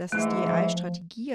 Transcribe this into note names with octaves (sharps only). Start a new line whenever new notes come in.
G#2 E3 A3
F3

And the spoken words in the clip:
das ist die AI-Strategie.